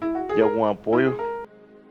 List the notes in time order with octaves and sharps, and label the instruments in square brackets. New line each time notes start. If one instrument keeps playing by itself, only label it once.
[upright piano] E4
F#4
G#4
A#4
E4
G#4
A#4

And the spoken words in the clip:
de algum apoio?